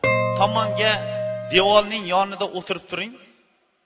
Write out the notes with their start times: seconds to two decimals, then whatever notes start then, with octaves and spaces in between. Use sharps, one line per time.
0.04 A#2 F#3 C5 D#5